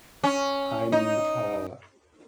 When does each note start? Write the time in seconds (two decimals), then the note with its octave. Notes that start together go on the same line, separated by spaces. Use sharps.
0.23 C#4
0.92 D#4